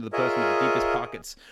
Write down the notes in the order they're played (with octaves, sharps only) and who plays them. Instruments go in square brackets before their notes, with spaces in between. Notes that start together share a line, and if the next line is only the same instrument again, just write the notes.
[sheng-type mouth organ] F4 G#4 A#4 C#5 D#5 E5